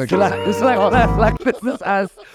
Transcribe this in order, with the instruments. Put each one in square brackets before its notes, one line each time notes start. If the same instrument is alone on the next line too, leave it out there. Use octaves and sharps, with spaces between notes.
[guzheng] G2 [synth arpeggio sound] C#4 A4 A#5 [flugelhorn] A#4
[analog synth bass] G#1 [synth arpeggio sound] G#2 F3 [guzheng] A#3 B3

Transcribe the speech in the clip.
It's like, it's like, like, like this is us.